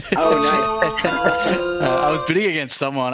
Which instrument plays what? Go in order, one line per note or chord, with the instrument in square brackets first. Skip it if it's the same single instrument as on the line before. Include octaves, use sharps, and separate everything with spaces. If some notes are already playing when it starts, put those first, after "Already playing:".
[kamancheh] A3 D#6
[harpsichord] E4 B4 F5 [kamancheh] F6
[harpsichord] F3 F4
[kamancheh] C5 D5